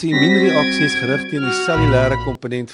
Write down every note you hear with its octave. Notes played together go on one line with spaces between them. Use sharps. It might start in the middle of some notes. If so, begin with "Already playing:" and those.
G3 C4 F#4 A#6 B6
G#6 D7
F#4 F6
A#1 A#2 B5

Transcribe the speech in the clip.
se immuunreaksie is gerig teen die cellulêre komponent